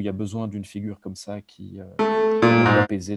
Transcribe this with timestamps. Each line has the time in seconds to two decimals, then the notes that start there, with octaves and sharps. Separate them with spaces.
1.99 A3
2.42 A#2
2.66 G#2